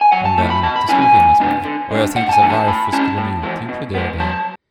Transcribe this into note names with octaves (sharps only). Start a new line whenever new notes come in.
G#5
F#3 F#5
A5
A3 E4 A5
B5
B2 A5
B5
F#3 C#4 E4 G#5
G#5
A2
G#3 B3 D4
D3
G#3 D4
A2 F#5
A5
G#5
E3 A3 D4
A5
A2 B5
G#3 C#4 E4 A5
A2
E3 G#3
B2
G#3 B3
F#3 A5